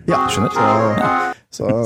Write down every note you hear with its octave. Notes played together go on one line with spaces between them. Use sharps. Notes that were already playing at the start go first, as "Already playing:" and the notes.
C4 F#4 G#4
G#4
C4 F4 G#4 A#4
C5
C#5
D#5
C4 F4 G#4 F#5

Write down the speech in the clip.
Ja, Skjønner. Så, Ja. så